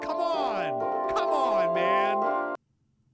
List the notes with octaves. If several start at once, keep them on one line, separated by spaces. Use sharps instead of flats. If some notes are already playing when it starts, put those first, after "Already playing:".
Already playing: A3 D4 F4
F5
G3 A#3 D4 E5
D5
A3 C4 F4 A#4
A4
G4
A4
A3 C4 E4 C5
C5
E5
F5
G3 C4 F4 F5
A#3 D4 F4 E5